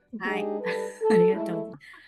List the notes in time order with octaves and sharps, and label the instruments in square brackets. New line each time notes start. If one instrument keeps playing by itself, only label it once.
[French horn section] G#3 D4 D#4 G4 G#4
G3 A4 B4
A4
G#3 A3 E4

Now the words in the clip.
はい。ありがとうございます。